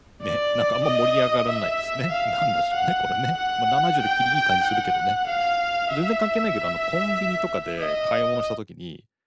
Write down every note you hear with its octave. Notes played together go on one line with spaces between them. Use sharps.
D5
D#5
E5
F5
F#5
F#5
G5
F#5
F5
E5
D#5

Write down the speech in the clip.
ね。なんかあんま盛り上がらないですね。なんでしょうね、これね。まあ、70で霧いい感じするけどね。全然関係ないけど、あの、コンビニとかで買い物した時に、